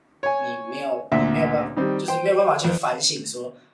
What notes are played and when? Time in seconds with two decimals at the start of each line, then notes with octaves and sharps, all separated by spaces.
0.23 C#5 G#5
1.12 D2 A#2 E5
1.76 D#3 G3 C4
2.08 C5 G5
2.64 F2